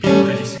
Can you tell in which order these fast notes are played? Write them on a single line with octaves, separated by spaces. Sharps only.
G3 C#4 A3